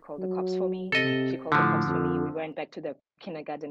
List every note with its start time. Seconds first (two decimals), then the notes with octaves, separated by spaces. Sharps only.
0.19 F#3
0.92 C3 A4 D#5
1.52 A2 D3 F3
1.86 F2